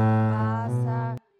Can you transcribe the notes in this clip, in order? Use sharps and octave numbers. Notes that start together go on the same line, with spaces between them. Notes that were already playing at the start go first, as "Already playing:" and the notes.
Already playing: A2
B2